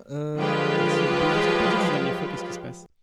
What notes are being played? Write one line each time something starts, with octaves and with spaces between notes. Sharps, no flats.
F3 F#3 G#3 F4 G4 B4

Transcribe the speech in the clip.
Euh, Merci. les Est-ce qu'on peut dire une dernière fois qu'est-ce qui se passe?